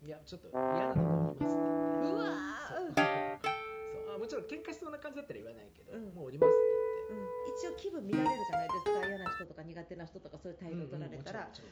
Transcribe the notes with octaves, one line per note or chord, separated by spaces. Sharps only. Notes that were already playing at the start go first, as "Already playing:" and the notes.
C3
D2 G2 E3 F3
E3 D4
D4 G4 C#5 D#5 F5 G5
A4 G5
A4 B4
D#3
A#5
F5
C6
G#4
A6
E6